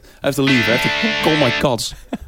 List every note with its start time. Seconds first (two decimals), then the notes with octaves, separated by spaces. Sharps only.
0.48 A3 D4